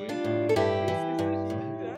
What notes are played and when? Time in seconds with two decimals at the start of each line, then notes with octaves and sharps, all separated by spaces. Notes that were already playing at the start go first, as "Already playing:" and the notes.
Already playing: G3
0.09 D4 F4
0.24 A2
0.49 A4
0.56 G2 E4 G4
0.88 E3
1.19 G2
1.50 A2